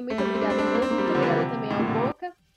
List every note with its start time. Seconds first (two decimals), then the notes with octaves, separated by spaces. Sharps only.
0.10 A3
0.18 G3
0.25 A3
0.34 C4
0.41 D4
0.50 C4
0.59 D4
0.67 C4
0.74 A#3
0.82 C4
0.90 A#3
0.98 G3
1.06 F3
1.15 D3
1.23 E3
1.31 D3
1.39 C3
1.70 A2
1.79 A#2
1.87 D3
1.95 C3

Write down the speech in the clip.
Muito obrigada mesmo. Muito obrigada também ao Boca